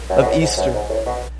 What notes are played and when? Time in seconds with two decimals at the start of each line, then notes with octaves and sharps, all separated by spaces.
0.10 F#2
0.22 B2
0.26 A2
0.41 G#2
0.57 F#2
0.74 G#2
0.90 A2
1.06 B2